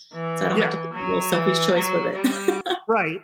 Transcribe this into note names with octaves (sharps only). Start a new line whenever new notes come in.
E3
F#3
E3
F#3
G3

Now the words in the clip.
so i don't have to put a little sophie's choice with it Right.